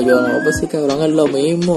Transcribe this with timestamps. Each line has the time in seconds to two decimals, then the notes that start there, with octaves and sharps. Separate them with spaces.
0.02 F4
0.08 G6
0.12 C4 D#4 F6
0.27 G6
0.42 G#6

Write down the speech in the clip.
Yo, no, pues sí, cabrón, es lo mismo.